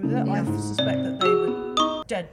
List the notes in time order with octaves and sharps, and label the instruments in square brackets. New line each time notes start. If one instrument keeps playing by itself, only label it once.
[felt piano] C#3 A3
G#2
[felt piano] C3 [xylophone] D5
[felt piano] F#4 [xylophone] G#4 E6
[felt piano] B3
[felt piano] D#4 D#5 [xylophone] C#6 D#6